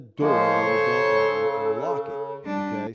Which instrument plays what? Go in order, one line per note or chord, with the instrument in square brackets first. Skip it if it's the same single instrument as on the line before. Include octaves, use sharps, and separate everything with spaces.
[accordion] F3 G#3 A#3 [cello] C5 C#5
[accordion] C#3 [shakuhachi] A4
[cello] G3 D4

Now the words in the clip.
door where you don't want me and lock it Okay,